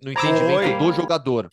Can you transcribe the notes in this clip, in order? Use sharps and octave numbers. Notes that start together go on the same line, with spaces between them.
C5 A#5 B5 D6 E6 G#6
G3 A#3 F5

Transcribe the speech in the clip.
No entendimento foi. do jogador.